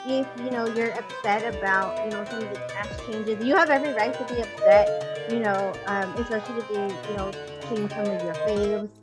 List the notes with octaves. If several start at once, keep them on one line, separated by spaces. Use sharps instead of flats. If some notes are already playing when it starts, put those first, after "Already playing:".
Already playing: G4
B2
G3
B2
C4
B3 G#4
A4
B3 A#4
F#3 B4
B3 C5
D3 D5
D#5
G3 D5
G3
B3 D5
D#5
A3 E5
E3
E3 D5
C4 F#5
B2
B2
B2 D5
B2 C#5
A#2 D5
A#2 C#5
A#2
G3
G#3
A#4
A#2
B4
G#3 C5
A#2 A#4
G3 B4
B3 C#5
B3 D5
D#3 D#5
D3 F5
D3 F5
D3 D#5
A#3 D5
C3
C3
D5
A#3 C#5
A#3 D5
B2 G#4
B3 G#4
G3 G#4
B2 G#4
C4
C4
B2 G4
B2 F#4
D3 F4
D3 F4
D3 F#4
D3
C#3 F4
C#3 F#4
G#3 G4
F3 A4
D#3 B4
D#3 C5
G3 D5
F5
A#3 E5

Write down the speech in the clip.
if you know you're upset about you know some of the cast changes, you have every right to be upset. You know, um, especially if they you know change some of your faves.